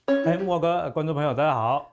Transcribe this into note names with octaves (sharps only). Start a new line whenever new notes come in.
C#4 C#5
E4
G4